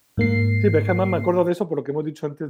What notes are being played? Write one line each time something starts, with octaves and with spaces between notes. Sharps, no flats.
G#2 A#3 C7